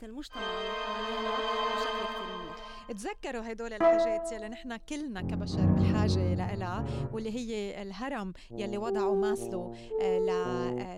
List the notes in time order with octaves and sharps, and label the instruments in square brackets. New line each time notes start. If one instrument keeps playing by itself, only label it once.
[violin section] A3 A#3 D#5 E5 C6 G6
[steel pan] E4 E5
[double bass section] F1
F#1 B1 G2 D#3
F#2
A2
D2 A#2 C#3
[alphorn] A#2
G4
A#2
A4
B2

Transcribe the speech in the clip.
المجتمع اللي حوالينا بشكل كتير منيح تذكروا هدول الحاجات يلي نحن كلنا كبشر بحاجة لها واللي هي الهرم يلي وضعه ماسلو آه، آه،